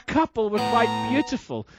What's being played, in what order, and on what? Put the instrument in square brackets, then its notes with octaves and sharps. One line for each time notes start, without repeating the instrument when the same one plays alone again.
[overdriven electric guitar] A2 [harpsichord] B3 [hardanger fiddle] A#5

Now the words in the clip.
couple were quite beautiful.